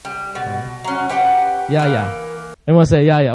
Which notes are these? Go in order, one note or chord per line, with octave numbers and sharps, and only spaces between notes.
G3
B2
F#3 C#4
G4 B4 F#5 G5
E3 A#3